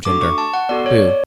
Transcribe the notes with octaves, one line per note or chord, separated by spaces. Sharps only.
A3 D4 F#4 A4 D6
C#6
A5
F#5
B3 F#4 A4 D5
C#5
D5